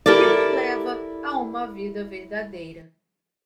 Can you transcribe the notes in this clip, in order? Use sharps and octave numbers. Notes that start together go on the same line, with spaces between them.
E4 G4 A4 A#4 D5